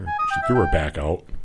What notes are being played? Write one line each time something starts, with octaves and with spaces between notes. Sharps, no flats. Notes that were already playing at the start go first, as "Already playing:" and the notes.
G#5
D#6
G5
E5
G5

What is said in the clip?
She threw her back out.